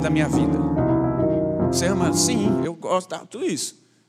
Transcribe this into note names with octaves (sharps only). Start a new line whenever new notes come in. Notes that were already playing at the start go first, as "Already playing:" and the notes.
Already playing: D#2 C#3 E3
D#2 D3 F3 C#4
C2 B2 D#4
E4
E4
F#2 D#3 D#4
F2 C3 F3
G2 E3 F4
C3 E3 F4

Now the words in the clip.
da minha vida? Você ama? Sim, eu gosto, de tudo isso.